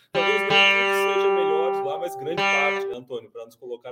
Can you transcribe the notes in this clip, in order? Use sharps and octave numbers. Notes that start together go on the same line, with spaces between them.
G3
G3
G3